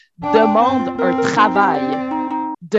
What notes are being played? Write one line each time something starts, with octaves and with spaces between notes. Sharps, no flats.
D4 G5
G5
C4 C5
F4
C4 A#4
A#4
C4 D#4
G4
D5
D5
D#4
D#4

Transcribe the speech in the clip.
demandent un travail de